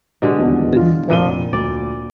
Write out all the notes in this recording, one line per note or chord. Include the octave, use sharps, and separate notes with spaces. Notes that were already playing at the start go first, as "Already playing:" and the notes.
B2 D3 G#3 G4
D#1 E2
F4
F1 A#2 D#7 G7
D2 D5